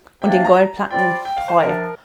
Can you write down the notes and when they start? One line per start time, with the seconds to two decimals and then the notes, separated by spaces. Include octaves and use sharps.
0.22 C3 A#3 D4 G5
0.33 F5
0.44 A#5
0.56 A#5
0.90 G3 C4 F4 D5 G5
1.25 G5
1.37 F5
1.48 C5
1.59 C3 F3 D4 A#4